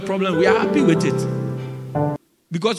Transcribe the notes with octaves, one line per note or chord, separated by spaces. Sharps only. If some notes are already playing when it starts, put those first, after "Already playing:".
Already playing: G3
B4
A3 A4
G3 G4
E3 E4
C3 C4
D3 D4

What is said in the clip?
problem. We are happy with it. Because